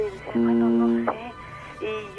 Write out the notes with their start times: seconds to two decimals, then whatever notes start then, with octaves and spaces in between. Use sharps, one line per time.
0.35 A#2